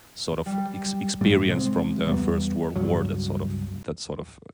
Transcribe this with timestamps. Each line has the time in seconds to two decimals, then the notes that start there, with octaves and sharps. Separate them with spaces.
0.46 G3
1.21 A1 A2 G3
1.47 C3 G#3 C4
2.06 E2 G3 B3
2.76 C#2 G2 F#3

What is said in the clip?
sort of ex- experience from the First World War that sort of that sort of